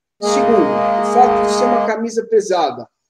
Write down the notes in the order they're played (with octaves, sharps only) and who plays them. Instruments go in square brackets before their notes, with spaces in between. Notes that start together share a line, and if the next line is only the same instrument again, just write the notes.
[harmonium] G#3 A#3 G#4 D#5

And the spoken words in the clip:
Segundo, o fato de ser uma camisa pesada,